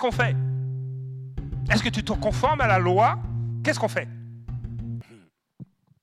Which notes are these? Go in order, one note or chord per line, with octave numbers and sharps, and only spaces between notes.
C3
C#3
C3
B2
C3
C#3
C#3
B2
B2
A#2
A#2
B2
A#2
A#2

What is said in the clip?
qu'on fait? Est-ce que tu te conformes à la loi? Qu'est-ce qu'on fait?